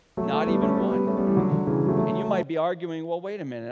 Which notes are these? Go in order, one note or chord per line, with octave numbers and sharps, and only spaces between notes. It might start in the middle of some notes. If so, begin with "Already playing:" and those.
F#3 A3
F#3 A3
G3 B3
A3 C#4
G3 B3
G3 B3
A3 C#4
G3 B3
E3 G3
D3 F#3
D3 F#3
C#3 E3
F#3 A3
F#3 A3